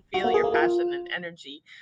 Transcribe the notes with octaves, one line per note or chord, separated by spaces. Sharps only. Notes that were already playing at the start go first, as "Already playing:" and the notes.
F#4
A#3
G#4
A#3
F4